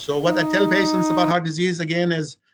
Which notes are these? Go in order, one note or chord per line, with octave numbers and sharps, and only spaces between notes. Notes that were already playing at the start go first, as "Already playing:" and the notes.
D#4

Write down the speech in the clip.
So what I tell patients about heart disease again is